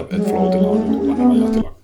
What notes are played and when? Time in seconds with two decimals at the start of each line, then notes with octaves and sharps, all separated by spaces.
0.11 F#3
0.17 G#3
0.25 F#3
0.60 G#3
0.72 A3
0.87 C#4
1.02 C#4
1.16 B3
1.32 A3